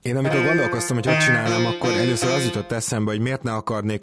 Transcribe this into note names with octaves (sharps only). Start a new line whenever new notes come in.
D#3
F3
D#3
F3
F3
F3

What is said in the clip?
Én amikor gondolkoztam, hogy hogy csinálnám, akkor először az jutott eszembe, hogy miért ne akarnék